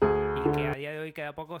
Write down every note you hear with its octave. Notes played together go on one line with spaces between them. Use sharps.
D2 G#4
D3